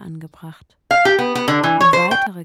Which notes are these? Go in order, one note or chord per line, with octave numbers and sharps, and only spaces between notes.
F5
G4
B3
B3
D3
E3
C#5
C5
G5